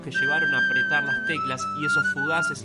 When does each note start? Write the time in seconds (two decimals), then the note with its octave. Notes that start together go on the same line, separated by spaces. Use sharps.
0.15 G6
1.35 E6
1.59 E6
1.82 F6
2.04 F#6
2.17 F#6
2.26 F6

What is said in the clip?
que llevaron a apretar las teclas y esos fugaces